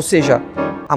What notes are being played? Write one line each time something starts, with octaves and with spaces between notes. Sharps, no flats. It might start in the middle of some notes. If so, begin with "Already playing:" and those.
F2 D#3 G3 C#4 F4
F2 D#3 G3 C#4 F4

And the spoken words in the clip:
seja, a